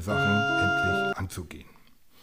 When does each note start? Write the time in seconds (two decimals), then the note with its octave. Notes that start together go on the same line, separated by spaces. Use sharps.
0.11 C#3 F5
0.49 E4
0.88 G3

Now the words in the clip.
Sachen endlich anzugehen.